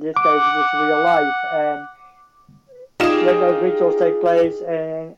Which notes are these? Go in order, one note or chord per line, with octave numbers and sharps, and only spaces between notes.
F#5 D6
D#4 F4 G4 G#4 E7